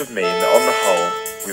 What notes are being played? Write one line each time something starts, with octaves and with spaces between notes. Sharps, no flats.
A4 E5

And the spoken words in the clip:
would mean that on the whole, we